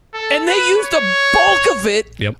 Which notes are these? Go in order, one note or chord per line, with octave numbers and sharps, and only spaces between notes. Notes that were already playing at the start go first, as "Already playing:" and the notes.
A4
B4
C#5